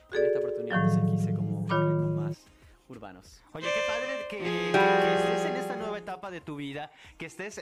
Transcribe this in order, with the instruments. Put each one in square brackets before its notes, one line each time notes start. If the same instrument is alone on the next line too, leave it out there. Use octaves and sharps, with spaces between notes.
[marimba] F#4 G#4 A4 D5
A2 D#3 F3 F#3
D#3 F4 C#5 B5 D6
[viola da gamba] C5 D5
F3 G#4
[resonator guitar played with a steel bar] G3 F#4